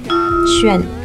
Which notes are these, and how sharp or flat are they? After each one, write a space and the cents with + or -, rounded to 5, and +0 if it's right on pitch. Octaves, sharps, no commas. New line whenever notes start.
F4 -40 D#6 +45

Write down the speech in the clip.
选